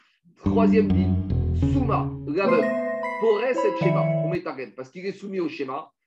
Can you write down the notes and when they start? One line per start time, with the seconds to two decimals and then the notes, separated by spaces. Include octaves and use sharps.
0.46 G2
0.90 F#2
1.30 E1
1.62 C#3
2.44 A3 B3 B4 C5 C6 C7
2.59 E5 A#6
3.03 B5 B6 C7
3.54 E4 C5 C#5 B5
3.81 D#3 F3 D5 E5 C#7